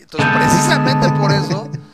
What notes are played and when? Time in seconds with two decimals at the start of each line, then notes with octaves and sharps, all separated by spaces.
0.19 D3 G#3 B3 A4 G6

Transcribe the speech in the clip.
Entonces, precisamente por eso